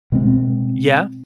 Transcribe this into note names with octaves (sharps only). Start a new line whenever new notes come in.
B2 G#3 C4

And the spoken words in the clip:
Yeah,